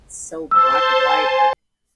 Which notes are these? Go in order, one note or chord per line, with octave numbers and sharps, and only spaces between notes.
C5 A5 C6 E6
G#5